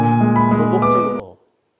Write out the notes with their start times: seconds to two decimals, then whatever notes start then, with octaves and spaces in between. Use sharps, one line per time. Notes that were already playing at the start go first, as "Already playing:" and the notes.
Already playing: A#2 D3 G#5
0.21 G#3
0.36 B5
0.51 G#3
0.82 B3 D6